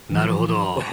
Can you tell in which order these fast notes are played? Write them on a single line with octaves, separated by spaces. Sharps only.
E3 G3 F3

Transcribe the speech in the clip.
なるほど。